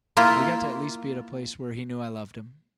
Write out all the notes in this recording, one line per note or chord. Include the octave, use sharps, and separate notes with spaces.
A#3 E4 F4